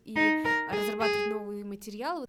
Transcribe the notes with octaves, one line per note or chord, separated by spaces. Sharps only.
D#4
A#4
G#4
G#4